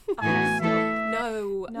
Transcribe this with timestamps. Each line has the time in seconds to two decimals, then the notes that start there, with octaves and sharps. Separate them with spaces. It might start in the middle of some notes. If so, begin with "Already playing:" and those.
0.22 A2 E3 B3 F#4 G#5
0.60 E3 A3 E4 A4 E5